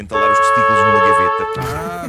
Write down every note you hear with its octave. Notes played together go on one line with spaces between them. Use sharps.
A4 C#5